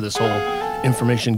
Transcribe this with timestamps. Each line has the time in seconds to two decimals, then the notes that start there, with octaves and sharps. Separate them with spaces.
0.15 G#4 F#5
0.24 F5
0.31 F#5
0.46 G5
0.61 A4 G#5